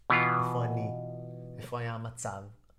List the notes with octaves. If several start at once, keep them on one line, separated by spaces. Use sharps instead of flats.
B2 E3 B3 F4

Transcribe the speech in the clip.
איפה אני, איפה היה המצב,